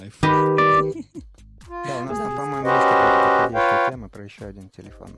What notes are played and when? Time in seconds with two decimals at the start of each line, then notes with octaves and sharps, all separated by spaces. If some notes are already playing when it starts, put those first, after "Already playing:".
0.23 D#3 G4 B4 D#5
0.58 D5
1.69 F4
2.08 G#4
2.64 C#4 F#4 G4 B4 C5 D#5
3.54 F4 B4 C#5 F5 G5